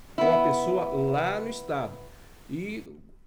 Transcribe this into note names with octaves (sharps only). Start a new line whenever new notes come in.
B3 E4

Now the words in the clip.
com a pessoa lá no estado. E